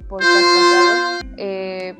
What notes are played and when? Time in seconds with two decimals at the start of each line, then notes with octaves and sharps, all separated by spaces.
0.21 F4 C5